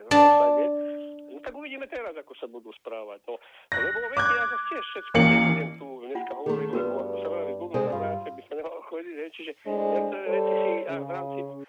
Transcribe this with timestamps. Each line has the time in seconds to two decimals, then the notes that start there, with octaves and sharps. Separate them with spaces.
0.11 D4 A5
3.72 F#6 A#6
4.17 D6 F#6 G#6
5.14 A1 A#3 C#4 C#7 F#7
6.15 F4 F#5
6.46 D#3 A3 G#4
6.73 G2 B3 F#4 A#4 B4
7.74 C3 G#3 C4 G#4
7.92 G2 F4
9.66 A2 G#3 D4 C5
10.26 G3 A4 C5 C#5
10.89 C#3